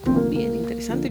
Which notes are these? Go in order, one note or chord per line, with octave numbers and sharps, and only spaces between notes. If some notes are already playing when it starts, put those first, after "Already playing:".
F1 D#2 D3 F3 C4
A#3
A#3
D3 F3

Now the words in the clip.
como bien interesante.